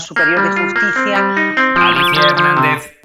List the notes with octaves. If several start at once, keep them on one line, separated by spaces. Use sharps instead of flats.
A#3
G3
F4
A#3
C4
G3
D#4
C4
F3
F3
F3
F3
C3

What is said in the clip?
Superior de Justicia. Alicia Hernández.